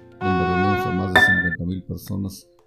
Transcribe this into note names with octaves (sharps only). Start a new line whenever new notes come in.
F#4
A6